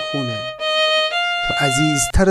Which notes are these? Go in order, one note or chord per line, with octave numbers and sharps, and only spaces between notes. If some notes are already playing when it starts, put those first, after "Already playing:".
Already playing: D#5
D#5
F5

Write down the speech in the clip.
خونه. تو عزیزتر